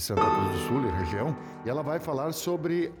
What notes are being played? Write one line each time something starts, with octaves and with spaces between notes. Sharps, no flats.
B2 D#3 G3 A4 D#6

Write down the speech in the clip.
Santa Cruz do Sul e região, e ela vai falar sobre